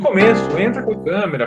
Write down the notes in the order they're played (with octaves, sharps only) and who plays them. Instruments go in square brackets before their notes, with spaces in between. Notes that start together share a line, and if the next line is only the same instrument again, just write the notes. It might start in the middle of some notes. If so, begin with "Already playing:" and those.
[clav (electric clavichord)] C2 D4 G#4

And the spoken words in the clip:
começo, entra com câmera,